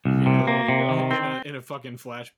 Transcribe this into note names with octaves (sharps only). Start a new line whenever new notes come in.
C2
C3
A#3
C3
D#3
C4